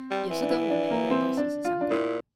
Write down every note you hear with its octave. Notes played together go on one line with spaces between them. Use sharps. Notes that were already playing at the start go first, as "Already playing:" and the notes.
Already playing: C4
G3
E3
D4
E4
D4
A#3
C4
D4
F4
D4
A#2 E4